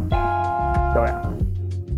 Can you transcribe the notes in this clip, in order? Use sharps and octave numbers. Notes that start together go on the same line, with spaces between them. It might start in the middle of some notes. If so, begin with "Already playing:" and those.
F4 E5 G5 G#5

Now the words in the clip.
子，对啊，